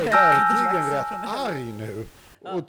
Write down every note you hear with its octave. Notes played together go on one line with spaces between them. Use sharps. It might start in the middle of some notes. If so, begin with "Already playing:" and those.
G#5 A5 E6 F6 G6 A#6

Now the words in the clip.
är verkligen rätt arg nu och